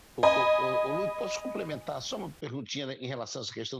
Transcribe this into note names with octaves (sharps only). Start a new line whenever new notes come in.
D#5 G#5 B5